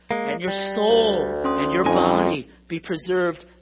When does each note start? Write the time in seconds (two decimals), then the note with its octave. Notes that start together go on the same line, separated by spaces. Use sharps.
0.11 G#3 A#3
0.48 G3
0.90 D2
1.44 C#4 C6 D#6
1.86 F2 D3 D#4 G#5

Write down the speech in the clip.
and your soul and your body be preserved